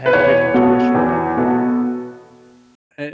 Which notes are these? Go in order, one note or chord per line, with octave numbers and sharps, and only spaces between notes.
B4
E2 C#5
B2 B3 F#4 A4
E2
B2 B3 F#4 A4